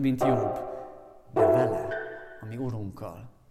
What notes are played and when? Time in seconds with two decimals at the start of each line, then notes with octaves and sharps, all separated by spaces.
0.21 D#4 F#4 G4 C5 D5 E5
1.36 E4 F#4 G4 A4 B4 E5
1.91 F#6 G6 A6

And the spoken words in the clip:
mint jobb, de vele, ami Urunkkal,